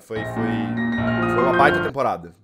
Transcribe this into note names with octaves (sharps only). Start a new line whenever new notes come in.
A#1 A#6
A#2
A#2
A#2 A#6
A#6
A#1
F6
F3
D#6
F3 C6
G6
G1
F6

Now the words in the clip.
Foi, foi, foi uma baita temporada.